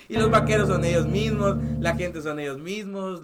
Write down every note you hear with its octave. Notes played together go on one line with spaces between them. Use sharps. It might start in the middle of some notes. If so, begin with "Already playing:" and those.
D2 A#2 A#3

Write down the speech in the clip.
Y los vaqueros son ellos mismos. La gente son ellos mismos.